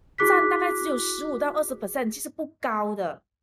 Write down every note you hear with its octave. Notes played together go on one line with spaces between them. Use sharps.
E4 F#4 G#4 D6 F#6 B6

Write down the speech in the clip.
占大概只有十五到二十 percent，其实不高的。